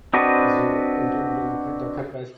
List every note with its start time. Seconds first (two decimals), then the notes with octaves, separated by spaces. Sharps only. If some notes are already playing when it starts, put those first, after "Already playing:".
0.13 C4 D4 F#4 B4 D#5